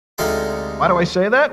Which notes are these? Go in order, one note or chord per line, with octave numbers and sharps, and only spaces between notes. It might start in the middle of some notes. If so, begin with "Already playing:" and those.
D2 C3 G#3 D#4 F5 C6